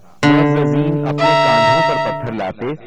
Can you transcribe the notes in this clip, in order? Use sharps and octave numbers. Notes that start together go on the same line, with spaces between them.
D3
E5 A#5